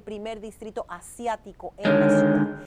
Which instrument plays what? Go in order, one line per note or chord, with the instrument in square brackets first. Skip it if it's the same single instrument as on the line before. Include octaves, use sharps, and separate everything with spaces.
[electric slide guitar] D3 D#3 G#3 [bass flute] C#5